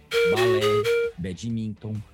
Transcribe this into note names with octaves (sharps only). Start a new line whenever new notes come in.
A#4
F#4
G#4
A#4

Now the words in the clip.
balé, badminton,